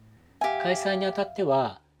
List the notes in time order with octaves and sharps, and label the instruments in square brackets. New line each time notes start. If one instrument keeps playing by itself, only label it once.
[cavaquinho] G4 G#5 [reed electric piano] E5 F5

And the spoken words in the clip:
開催にあたっては、